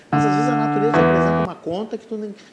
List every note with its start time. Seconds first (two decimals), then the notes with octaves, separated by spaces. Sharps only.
0.13 D3
0.94 E2 E3